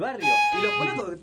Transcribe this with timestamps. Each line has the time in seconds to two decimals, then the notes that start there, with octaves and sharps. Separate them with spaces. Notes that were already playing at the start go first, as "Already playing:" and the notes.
0.22 G#5
0.54 G#4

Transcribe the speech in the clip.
barrio. Y los polacos